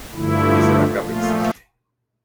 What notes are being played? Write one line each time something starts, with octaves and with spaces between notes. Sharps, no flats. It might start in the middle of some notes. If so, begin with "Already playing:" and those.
G2 D3 F3 A3 E4
A#2 F3 A3 F4